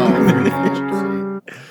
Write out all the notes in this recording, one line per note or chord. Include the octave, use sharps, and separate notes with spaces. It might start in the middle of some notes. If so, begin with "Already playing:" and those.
Already playing: E2 F#3
C#3
C#4
G3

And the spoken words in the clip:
Oh, yeah. See,